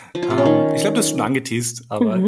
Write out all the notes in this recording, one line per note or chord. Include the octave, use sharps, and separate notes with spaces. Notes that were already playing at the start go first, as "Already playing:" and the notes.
F3
F4
C3
C#4
D#3